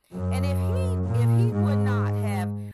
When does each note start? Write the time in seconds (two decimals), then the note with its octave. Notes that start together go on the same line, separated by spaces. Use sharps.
0.13 F#2
1.05 A#2
1.51 G#2